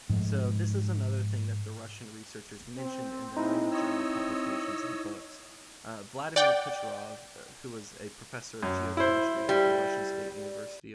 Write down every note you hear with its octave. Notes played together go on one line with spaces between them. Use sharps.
G#2 F3 G#3 A3
C4
A2 G#3 D#4 E4
C#5 D#5 E6
D5 F#5 G5
F#2
E4 C5
G3